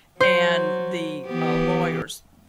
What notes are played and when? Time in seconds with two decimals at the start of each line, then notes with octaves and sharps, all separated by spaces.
0.20 F#3 C5
1.27 E3 B3 G4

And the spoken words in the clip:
and the uh, lawyers.